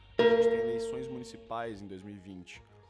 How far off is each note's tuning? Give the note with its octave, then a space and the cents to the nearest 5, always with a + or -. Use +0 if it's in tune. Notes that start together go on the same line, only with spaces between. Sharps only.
A#3 -35 A#4 +25